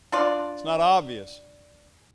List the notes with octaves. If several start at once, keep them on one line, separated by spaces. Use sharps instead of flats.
D4 F4 D5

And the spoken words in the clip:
It's not obvious.